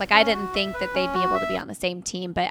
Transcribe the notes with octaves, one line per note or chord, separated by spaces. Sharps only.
C#4
F#4
E5
B4
C#4
F#4
E5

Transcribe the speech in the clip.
Like I didn't think that they'd be able to be on the same team, but